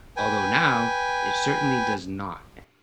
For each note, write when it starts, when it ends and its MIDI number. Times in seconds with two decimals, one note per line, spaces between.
0.17 1.93 71
0.17 1.93 79
0.17 1.93 80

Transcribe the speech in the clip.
Although now it certainly does not.